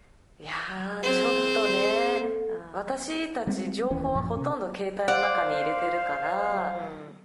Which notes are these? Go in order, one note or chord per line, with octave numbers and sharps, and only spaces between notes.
C4 G#4 C5
A4
G3 G#3 C4
F1 D#2 E3 C#4
A1 F#2 A#2 F3
C3 C#4
C5 D5 F5 F#5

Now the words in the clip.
いやーちょっとねうん。私たち情報はほとんど携帯の中に入れてるから、